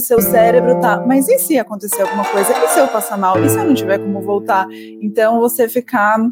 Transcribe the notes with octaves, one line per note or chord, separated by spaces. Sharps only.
F3 G3
A#4
E3 A5
F#4 G4 A4 A#4
C4 C#5 F5
D3 D#3 B3 C4
A#4 D5 F5
A2 E5